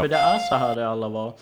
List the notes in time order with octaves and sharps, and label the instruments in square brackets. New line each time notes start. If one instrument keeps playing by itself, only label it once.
[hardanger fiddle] F5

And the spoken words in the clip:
För det är så här i alla val.